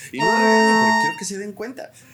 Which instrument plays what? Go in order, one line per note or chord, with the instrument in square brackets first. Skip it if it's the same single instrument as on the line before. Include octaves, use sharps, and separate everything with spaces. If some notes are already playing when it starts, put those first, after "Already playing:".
[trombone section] A3 [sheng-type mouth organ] A#5